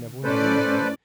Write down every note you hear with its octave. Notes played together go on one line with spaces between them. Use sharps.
A2 C#4 A4 B4 C5 D5